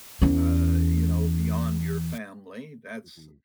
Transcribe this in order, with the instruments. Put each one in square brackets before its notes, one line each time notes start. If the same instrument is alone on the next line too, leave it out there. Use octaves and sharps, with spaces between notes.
[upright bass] E2 C#4